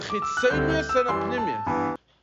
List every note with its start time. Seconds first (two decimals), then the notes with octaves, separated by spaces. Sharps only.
0.10 D6
0.22 E6
0.37 F#6
0.50 D2 D3 G3 C4 G6
0.70 G6
0.89 E6
1.08 F#2 E3 G3 C6
1.38 A5
1.66 G2 E3 B3